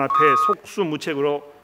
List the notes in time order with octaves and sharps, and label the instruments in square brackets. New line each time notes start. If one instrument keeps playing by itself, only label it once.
[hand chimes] C#6
D#6